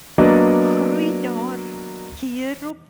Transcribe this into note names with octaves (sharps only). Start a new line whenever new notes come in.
F#3 A#3 B3 D4 D5 D#5